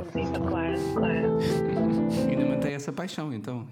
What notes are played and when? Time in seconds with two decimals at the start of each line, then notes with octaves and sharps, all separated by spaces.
0.15 E2 C3 E3
0.41 E4
0.69 G4
0.95 D2 C3 E3 A4
1.23 A4
1.50 G4
1.76 D2 C3 E3 E4
1.98 D4
2.17 C4
2.37 D4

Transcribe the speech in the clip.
Explosiva, muito claro, bem. claro. ainda mantém essa paixão, então?